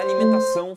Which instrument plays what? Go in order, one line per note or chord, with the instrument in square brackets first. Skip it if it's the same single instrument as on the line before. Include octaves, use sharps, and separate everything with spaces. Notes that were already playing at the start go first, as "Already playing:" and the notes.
Already playing: [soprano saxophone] C5
[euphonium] A3